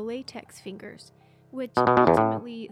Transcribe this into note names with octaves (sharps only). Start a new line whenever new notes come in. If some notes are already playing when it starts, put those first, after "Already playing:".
B2
B2
B2
E2
A2